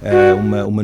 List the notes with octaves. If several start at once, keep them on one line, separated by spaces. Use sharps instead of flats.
F#4